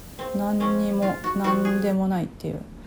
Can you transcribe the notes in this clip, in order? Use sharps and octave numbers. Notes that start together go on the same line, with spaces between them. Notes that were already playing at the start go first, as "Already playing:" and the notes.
C#3 C4
F3 C4 C#4
C#3 F4
F#4
F3 C4 F#4
G#4